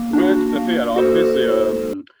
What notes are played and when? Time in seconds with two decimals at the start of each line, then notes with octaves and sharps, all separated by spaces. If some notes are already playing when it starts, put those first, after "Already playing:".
Already playing: A#3
0.13 D4 F#4
0.56 A#3
0.96 F#4 A4 C5